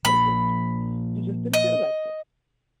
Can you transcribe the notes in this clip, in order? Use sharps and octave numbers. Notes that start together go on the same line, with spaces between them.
A#2 F3 A#3 B5
D#5